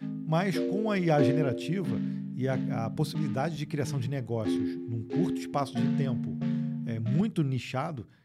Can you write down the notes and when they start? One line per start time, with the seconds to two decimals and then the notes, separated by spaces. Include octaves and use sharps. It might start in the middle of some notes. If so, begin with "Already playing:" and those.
Already playing: D#3 G#3 C4
0.53 C4 F4 A#4 D5
1.18 C4 F4 A#4 D5
1.84 D3 G3 C4
2.49 D3 G3 C4
3.15 D#3 G#3 D4
3.80 D#3 G#3 D4
4.45 C4 F4 G#4
5.10 C4 F4 G#4
5.75 D3 F3 A#3
6.41 D3 F3 A#3
7.06 G3